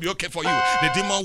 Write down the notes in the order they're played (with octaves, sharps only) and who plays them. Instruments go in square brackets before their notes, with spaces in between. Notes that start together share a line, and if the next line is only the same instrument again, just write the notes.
[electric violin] C5 F#5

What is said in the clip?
be okay for you. The demon